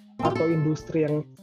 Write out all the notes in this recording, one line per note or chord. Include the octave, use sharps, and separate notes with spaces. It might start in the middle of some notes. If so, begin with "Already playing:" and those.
C4
F4
G4
A4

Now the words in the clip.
atau industri yang